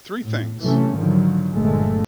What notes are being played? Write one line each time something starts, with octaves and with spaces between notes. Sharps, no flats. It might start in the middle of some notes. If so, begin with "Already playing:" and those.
A2
C3 E3 F#3 A3 C#4
G#2 D3 D#3 F3 F#3
G1 A#2 D3 F3 G#3 A3